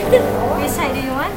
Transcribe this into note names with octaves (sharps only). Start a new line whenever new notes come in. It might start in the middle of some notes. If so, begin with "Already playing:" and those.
G2 D3 A3 G4 B4